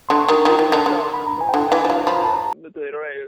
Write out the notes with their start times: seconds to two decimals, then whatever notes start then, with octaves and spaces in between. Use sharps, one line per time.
0.09 D3 C6
0.19 C#6
0.28 D#3
0.45 D#3
0.59 D#3
0.72 D3
0.86 D3
1.00 C6
1.14 B5
1.27 A#5
1.41 G#5
1.49 G5
1.54 D3 F#5
1.71 E3 F5
1.85 F3
1.89 F#3 F5
2.07 F3 B5
2.16 A#5
2.25 A5
2.33 A#5